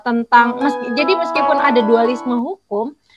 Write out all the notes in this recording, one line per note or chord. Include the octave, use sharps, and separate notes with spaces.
B3
G#5
E4
C#4
D4
B5
C#6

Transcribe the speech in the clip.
tentang meski, jadi meskipun ada dualisme hukum